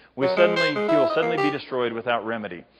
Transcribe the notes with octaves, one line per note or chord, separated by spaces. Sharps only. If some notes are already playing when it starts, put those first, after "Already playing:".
F#3
G#3
C5
G#3
E4
D#5
A#3
G4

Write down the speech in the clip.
We suddenly, he will suddenly be destroyed without remedy.